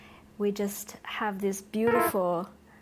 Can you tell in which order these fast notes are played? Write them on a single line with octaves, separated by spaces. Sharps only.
A#4 A4 F4 E4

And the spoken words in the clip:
we just have this beautiful